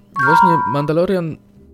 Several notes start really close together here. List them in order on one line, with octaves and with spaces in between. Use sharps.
C#6 G6 F6 A#5 B5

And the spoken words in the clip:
właśnie Mandalorian